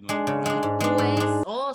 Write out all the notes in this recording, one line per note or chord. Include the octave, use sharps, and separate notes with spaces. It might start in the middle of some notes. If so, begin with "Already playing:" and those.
G#3 D4
C#3
G#3 D4
G#2
G#3 D4
G#2
G#3 D4